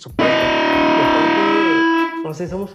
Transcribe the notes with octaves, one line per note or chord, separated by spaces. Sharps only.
E4 D#5